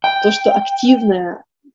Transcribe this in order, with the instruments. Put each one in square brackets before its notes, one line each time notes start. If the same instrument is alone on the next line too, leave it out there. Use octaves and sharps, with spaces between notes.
[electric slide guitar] G5